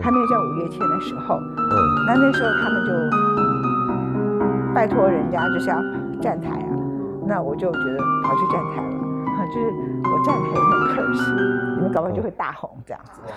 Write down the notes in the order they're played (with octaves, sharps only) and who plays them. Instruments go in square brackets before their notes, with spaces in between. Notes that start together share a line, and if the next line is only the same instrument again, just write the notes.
[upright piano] B3 [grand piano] D6
[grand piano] D#6
D6
[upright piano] D#3
F#3
[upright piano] D4 [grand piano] E6
[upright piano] B3
D#3
[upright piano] A#3 [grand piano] E6
[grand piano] E6
D#6
[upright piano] D3
[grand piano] F6
[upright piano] F#3
[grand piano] F6
[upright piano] D4 [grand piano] G6
[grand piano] F#6
F6
[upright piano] A#3 [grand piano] F#6
[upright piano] D3
[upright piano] G#3 [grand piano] D#6
[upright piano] C2 [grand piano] E6
[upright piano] B2 [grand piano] D#6
[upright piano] C2
G#3
C2
G3
C#2
B2
[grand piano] F#6
[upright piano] C4 [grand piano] F6
[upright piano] G3
C#2
E3
D2
C#3
G3
E3
D2
[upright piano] C4 [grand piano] F6
[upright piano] D#3 [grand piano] D6
[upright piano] G3 [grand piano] C6
[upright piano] D#3 [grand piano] C#6
[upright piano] C4
D#3
[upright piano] D#3 [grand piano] B5
[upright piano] D2
C3
[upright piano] F#3 [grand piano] C6
[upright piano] D#3 [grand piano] C#6
[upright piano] D2 [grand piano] D6
[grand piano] F6
[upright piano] C4 [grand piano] E6
[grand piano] F6
[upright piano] B2
[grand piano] F#6
[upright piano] G3
[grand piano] G6
[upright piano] B2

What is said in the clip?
还没有叫五月天的时候，嗯。那那时候他们就拜托人家就是要站台啊，那我就觉得跑去站台了，哈， 就是 我站台有那个 curse，你们搞不好就会大红这样子，